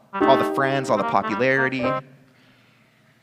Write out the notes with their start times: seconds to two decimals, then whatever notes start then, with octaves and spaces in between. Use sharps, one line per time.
0.14 G3
0.20 A3 D#4 G4
0.97 C4
1.02 A#3
1.23 A3
1.30 G3
1.57 A#3
1.79 D5
1.83 C4 C5 D#5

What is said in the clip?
all the friends, all the popularity,